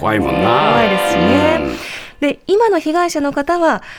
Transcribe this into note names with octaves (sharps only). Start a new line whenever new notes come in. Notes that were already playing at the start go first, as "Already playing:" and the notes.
G2 F3 G3 B3 F4 D5